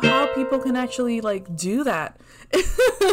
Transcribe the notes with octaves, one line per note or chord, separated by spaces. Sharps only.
A#4 C5 E5 A#5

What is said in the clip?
how people can actually like do that